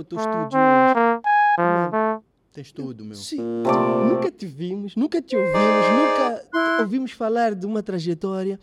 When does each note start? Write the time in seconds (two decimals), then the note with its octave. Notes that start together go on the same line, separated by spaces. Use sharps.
0.17 A3
0.53 C4
0.95 A#3
1.25 G#5
1.58 F3
1.93 A3
3.38 A#2
3.65 C3 A3 D5
5.30 C5
5.54 D#4 G#4 D5
6.54 E4 C6 F#6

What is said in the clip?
o teu estúdio hoje. Man, Tens tudo, meu. Sim, tipo, nunca te vimos, nunca te ouvimos, nunca te ouvimos falar de uma trajetória,